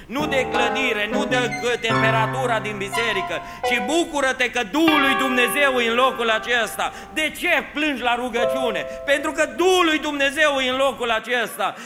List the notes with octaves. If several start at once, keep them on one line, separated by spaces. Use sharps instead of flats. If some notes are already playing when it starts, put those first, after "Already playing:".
D#2 A3 E7
G#3 C4 C#6 F#6
G#3 B3
C#3 F#5
C7
C3 C#6 E6 A6
F5 B5 C6
B4 F#5
G4 C#5
C5 E5